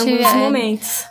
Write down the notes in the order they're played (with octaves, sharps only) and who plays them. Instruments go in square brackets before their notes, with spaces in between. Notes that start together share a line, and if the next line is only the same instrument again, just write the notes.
[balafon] C6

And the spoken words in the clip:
em alguns é, momentos.